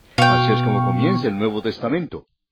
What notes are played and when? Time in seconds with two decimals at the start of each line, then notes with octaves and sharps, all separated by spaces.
0.18 B2 F5 G5 C#6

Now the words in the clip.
Así es como comienza el Nuevo Testamento.